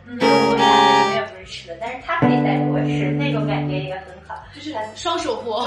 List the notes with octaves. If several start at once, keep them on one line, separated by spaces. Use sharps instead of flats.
C#2 A3 C#4 G#4 A#4
C#3 G4 G#5 A#5
D3 B3